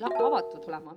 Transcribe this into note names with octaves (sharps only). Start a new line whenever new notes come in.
F#4 A#4 E5 A5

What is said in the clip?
avatud olema.